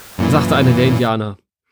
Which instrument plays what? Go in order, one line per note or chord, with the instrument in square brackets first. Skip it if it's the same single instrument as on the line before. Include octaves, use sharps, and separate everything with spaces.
[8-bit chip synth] F#2 A#2 E3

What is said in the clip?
sagte einer der Indianer.